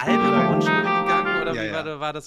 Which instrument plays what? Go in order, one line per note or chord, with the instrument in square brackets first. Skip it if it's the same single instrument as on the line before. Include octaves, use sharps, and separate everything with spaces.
[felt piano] G3 A#3 [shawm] G4
[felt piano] G3 A#3
F3 A3
D#3 G3
[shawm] D#4
G4
G4
F4